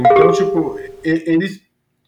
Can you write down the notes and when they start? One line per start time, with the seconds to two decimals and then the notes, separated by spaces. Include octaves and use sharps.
0.05 F5
0.10 G#4
0.16 G4
0.21 G#4